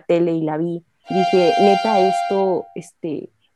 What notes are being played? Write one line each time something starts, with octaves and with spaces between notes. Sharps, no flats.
F5 G5